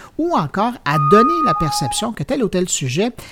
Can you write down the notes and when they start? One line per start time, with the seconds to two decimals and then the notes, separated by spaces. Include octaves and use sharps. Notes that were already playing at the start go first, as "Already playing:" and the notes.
0.92 D#6
1.55 G#5